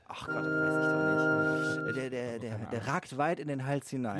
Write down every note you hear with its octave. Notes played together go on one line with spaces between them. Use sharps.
C3 D#3 F6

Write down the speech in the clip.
Ach Gott, das weiß ich doch nicht. Hm, ich hab- der, der, der, der ragt weit in den Hals hinein.